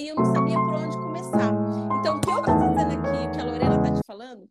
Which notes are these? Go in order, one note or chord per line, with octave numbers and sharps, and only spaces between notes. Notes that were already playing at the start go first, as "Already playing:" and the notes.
C3 F#3 A3 C6
C#6
C6
A2 G#3
C6
C#6
C6
E2 D#3 A3 A5
F#5
G#5
C#5
E2 C#3 G#3